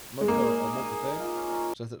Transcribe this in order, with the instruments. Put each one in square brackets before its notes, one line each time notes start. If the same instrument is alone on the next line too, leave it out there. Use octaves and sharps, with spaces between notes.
[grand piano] G#3
[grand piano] A#3 [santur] G#4
[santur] D#4
D#4
D#5
G#4
D#4
F4
C#4
C#4